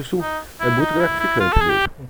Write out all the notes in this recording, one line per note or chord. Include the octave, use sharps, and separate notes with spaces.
D#4
E4
D#4
E4
E4
F4
A4
G#4
G4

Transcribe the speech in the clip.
Isso é muito gratificante mesmo.